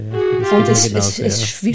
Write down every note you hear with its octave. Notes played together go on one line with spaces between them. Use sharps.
F#4 G#4
F4 G4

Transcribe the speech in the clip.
Ja. Das und es, genauso, es, es, ja.